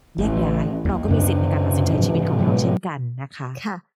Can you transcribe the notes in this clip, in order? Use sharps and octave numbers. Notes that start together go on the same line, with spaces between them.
A1
D#2
F#2 C#3 B3 D4
G#2 C3 E3 F3
G#2 B2 F#3